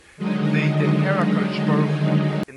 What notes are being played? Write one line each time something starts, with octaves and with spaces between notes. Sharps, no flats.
D3 D#3 F#3 G#3 D#4